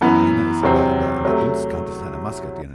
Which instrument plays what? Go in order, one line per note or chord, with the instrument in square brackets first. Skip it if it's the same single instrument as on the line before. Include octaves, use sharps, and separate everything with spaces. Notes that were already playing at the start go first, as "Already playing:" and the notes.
[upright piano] F#2 E3 B3
E2 C3 F#3 C4
C3 F#3 A3